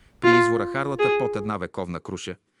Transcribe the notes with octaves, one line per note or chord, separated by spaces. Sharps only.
F4
G#4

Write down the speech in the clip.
при извора Харлата под една вековна круша,